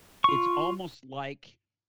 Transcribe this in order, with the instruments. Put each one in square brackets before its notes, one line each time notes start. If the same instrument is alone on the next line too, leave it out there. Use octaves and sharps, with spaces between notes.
[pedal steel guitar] F4 C#6